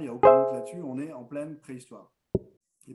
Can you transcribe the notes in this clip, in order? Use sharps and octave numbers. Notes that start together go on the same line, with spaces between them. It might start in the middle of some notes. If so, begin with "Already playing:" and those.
G#4 C5 E5